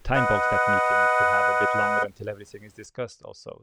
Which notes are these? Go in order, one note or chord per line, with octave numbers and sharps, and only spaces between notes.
B4 D#5 F#5